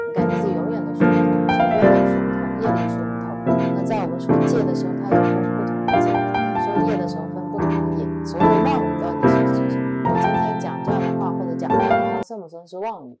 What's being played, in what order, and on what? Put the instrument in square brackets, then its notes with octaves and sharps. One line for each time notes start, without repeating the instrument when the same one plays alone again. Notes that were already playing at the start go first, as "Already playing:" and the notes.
Already playing: [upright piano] A#4
G2 D3 F3 A#3
G2 D3 F3 A#3
G5
F5
E5
C2 C3 G3 A#3 F4 D5
A#2 F3 A#3 E4
C3 F3 A#3 E4 E5
C3 E3 A3 D4 F4
A#2 F3 A#3 D4 F4
G5
A#2 G3 D4 F4 F5
G5
G5
A5
G2 D3 F3 A5
E2 E3 G3 D4
F2 D3 A3 E4 A5
C3 G3 A#3 E4
C3 F3 A3 A#5
A5
G5
A5
C3 F3 A3 C4
A2 G3 A#3 A5
G5
F5